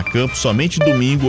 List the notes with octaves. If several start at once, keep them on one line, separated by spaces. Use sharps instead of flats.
D7
D5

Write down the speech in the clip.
a campo somente domingo,